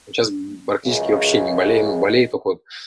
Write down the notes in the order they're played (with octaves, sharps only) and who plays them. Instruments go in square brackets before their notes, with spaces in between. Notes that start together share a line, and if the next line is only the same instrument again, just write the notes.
[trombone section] C#2 F#2 C#3 E3 G#3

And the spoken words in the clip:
Сейчас практически вообще не болею, ну, болею только вот